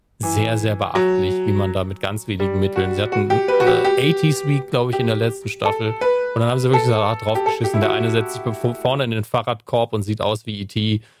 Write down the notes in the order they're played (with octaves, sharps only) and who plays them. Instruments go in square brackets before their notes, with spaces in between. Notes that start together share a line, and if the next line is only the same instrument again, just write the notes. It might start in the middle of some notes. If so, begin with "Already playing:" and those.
[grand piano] E3
F#3
G3
F#4
F#4
G4
B4
F#4
G4
G4
G4
A4
B4
A4
G4
A4
G4
E4
F#4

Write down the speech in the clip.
sehr, sehr beachtlich, wie man da mit ganz wenigen Mitteln. Sie hatten äh, 80s Week, glaube ich, in der letzten Staffel. Und dann haben sie wirklich so ah, draufgeschissen. Der eine setzt sich vorne in den Fahrradkorb und sieht aus wie E.T.,